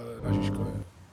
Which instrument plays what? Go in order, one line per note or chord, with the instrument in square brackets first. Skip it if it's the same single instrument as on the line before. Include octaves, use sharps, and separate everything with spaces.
[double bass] G#1 G2